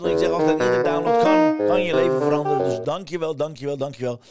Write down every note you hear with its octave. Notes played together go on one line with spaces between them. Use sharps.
E2
D#3
B2
D3
A#3
D#4
G#2
C3
D3
G4
F#2